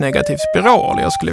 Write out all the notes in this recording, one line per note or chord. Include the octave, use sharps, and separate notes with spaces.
D5
D#5
G5